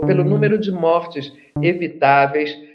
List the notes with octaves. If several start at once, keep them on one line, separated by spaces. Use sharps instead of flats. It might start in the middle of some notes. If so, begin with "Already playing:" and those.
D3
D3